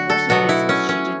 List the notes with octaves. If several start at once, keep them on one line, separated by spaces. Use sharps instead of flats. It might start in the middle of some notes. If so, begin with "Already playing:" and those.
Already playing: D3 F#3 A3 F#4
A4
B2 F#3 B3 F#4
E4
C#4
C#4